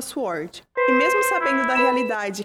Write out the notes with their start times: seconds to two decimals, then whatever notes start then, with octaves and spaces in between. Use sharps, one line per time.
0.77 B4 C5
1.40 E4
1.75 B4 B5 E7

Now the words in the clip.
SWORD. E mesmo sabendo da realidade